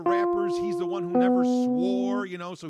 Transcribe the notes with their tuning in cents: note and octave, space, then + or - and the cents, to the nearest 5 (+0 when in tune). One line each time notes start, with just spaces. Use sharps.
F4 +0
B3 +15